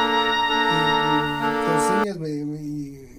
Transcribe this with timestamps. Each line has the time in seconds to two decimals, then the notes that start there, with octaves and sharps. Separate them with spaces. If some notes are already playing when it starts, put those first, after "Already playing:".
Already playing: A#3 D4 A4 A#5
0.49 A#3 D4 A4
1.40 A#3 D4 A4